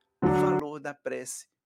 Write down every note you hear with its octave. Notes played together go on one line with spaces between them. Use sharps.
D3 F#3 D4